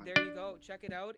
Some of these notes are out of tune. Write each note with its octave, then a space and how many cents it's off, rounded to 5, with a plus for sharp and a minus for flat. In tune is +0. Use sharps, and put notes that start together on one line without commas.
D4 +0 D5 +15